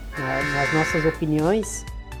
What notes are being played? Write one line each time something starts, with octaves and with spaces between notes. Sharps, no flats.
C4 F4 F#4 A4 C5 C#5